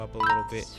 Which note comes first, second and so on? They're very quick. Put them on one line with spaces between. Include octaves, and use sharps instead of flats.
B5 E6 G6 A#5